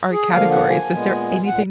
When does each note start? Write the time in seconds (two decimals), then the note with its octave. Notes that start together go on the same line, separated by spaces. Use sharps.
0.12 G#4
0.31 D3 F3 A#3 F5
0.51 F#5
0.69 G#5
0.89 A#2 G#3 B3
1.46 A#2 F#5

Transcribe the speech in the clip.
our categories, is there anything